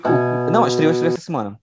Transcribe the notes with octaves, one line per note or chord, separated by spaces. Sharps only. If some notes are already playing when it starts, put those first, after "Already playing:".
B2 G#5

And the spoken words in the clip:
o- não, estreou, estreou essa semana.